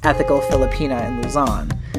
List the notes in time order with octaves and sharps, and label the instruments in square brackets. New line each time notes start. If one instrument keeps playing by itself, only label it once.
[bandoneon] G#4 G#5 [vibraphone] C5
[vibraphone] C5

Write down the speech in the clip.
ethical Filipina in Luzon.